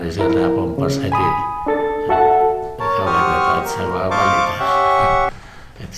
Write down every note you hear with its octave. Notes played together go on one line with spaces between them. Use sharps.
E4 A#4
C#3
G#5 B5 D#6
D4 A4 A6
F#4 A4 E5 F#5 A5
A#4 C#5 A5
F#4 G4 C5 C#6 D#6 F6
A#4
C5 D#5 F5 A5 C#6 D6
C#4 G4 E5 F#5 C#6